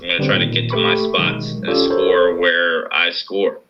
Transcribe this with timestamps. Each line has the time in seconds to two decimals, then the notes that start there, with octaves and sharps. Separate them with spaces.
0.19 D3 G3 B3 C4 B4 C5
0.33 A#2 D#3
0.70 A3 G4 B5 C#6
1.18 B2 D#3 F#3 G#3
1.67 C#4 F4 G4 A4 C#5 D5
1.90 A4 A#4 C5 C#5